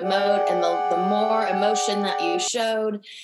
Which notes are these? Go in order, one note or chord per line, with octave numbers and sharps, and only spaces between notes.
G#4 D5 F#5 G5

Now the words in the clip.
emote and the the more emotion that you showed